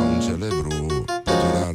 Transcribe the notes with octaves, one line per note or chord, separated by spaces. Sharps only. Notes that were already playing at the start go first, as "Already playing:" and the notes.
Already playing: A#2 G#3 C#4
F#4
G#4
F#4
F4
F#2 F3 G#3 D#4 F#4